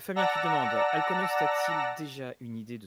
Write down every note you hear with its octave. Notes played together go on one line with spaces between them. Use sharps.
D5 F#5 A5 A#5 E6 A#6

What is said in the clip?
Fabien qui demande Alconost a-t-il déjà une idée de